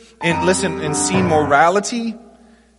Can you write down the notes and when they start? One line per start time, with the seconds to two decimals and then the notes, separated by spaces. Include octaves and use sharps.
0.21 A5
0.30 F2 A#5
0.58 G3
0.86 D3
1.14 G1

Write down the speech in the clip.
and listen and seeing morality